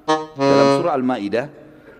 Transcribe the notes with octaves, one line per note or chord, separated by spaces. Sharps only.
D#3
C#3